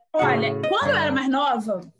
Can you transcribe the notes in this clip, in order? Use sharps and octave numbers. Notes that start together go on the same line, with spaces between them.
A2 C#3 F#4 F#5
D#5
G2 D3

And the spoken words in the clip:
Olha, quando eu era mais nova,